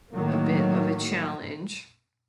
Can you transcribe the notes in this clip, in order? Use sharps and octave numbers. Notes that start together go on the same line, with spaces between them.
A2 D#3 F#3 A#3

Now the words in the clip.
a bit of a challenge.